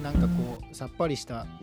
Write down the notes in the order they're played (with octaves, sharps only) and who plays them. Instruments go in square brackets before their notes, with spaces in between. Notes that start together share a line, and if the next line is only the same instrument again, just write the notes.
[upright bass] F3